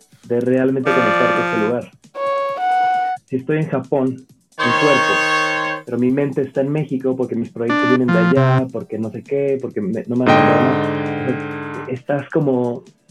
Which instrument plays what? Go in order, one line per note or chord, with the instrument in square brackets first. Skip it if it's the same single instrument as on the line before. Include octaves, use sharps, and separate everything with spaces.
[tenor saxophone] F3 [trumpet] D5
[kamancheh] C#5
F#5
[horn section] D#3 C5 C#5
[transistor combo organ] D4
F3
C3
[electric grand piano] G#2 D3 D#5 G5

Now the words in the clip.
de realmente conectarte a ese lugar. Si estoy en Japón en cuerpo, pero mi mente está en México porque mis proyectos vienen de allá, porque no sé qué, porque no me han mandado nada. O sea, estás como,